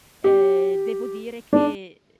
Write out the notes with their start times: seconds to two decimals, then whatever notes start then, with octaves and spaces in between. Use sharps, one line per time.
0.24 G4
1.53 D4